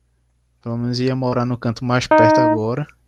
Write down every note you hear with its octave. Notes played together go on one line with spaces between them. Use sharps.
D#4